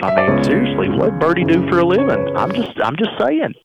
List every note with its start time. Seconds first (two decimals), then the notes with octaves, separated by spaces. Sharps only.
0.08 E5
0.18 D5
0.27 C#2 C#3 G#3 B3 C#5
1.41 F#2 C#3 E3
1.98 C#5
2.11 B4
2.17 C#5
2.36 C#5